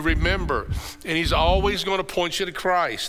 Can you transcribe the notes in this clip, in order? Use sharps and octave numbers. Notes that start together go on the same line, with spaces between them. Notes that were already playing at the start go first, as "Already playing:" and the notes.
D4
E4
D4
C4
D4
D4
B3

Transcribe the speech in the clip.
remember. And he's always going to point you to Christ.